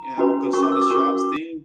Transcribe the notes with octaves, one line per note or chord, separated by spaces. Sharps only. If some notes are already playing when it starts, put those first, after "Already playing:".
Already playing: A#5
C#4 F#4 B4
C#4 F#4 A#4 C#6
D6
E6
D6
C#4 F#4 A#4 C#6